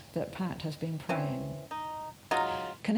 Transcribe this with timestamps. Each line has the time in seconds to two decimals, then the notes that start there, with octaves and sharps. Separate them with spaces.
1.09 E3 C4 C#4
1.71 D#4
2.31 F#3 G#3 D#4 F4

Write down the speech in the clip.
that Pat has been praying. Can